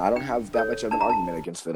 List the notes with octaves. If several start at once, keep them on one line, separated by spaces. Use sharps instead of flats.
D4 G5
A4 C#5
D4 A5
A#5
A5